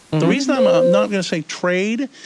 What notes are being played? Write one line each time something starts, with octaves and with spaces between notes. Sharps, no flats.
C#4
C#4
C4
C5